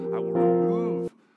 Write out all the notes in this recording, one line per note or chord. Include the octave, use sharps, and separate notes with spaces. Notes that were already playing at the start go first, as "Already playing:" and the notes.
Already playing: F3 C4 G4 A#4
F3 C4 F4 A#4